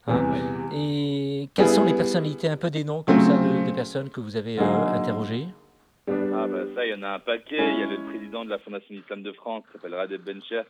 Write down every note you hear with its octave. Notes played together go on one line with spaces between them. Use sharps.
E2 C3 E3 G3
G3 B3 E4 G#4
C#3 F#3 A3 C4 F4
D3 F#3 A#3 D#4 G#4
G3 B3 D4
G#3 C#4 E4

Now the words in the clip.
Hein Et quelles sont les personnalités, un peu des noms comme ça de, personnes que vous avez interrogées? Ah bah ça, il y en a un paquet. Il y a le président de la Fondation Islam de France qui s'appelle Radeb Bencher,